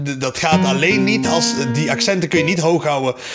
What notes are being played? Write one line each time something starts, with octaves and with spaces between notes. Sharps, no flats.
F#3
C3
A#3
B4